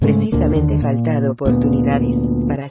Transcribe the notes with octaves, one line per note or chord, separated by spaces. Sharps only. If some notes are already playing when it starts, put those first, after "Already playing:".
G#2 C#3 G#3 A3
D2 A#2 D3 A#3
D#2 D3
A#2
D2 A#2 B3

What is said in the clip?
precisamente faltado oportunidades para